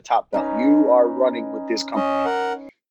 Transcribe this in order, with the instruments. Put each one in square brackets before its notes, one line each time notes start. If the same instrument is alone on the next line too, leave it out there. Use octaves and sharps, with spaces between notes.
[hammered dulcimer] C#4 D#4 B4
[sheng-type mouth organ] C#4 D#5
A#4 F#5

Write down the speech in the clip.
top belt. You are running with this company.